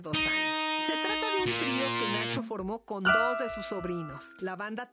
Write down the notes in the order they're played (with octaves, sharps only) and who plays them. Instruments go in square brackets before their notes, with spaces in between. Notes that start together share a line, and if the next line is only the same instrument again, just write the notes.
[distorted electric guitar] D#4
A#2
[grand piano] E5 D6 F6 F#6